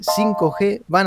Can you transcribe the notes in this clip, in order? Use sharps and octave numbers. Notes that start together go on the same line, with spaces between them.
D#5 F5 A5 C6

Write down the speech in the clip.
5G van